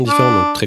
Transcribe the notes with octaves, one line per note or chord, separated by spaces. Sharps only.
D4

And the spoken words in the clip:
différente. Donc très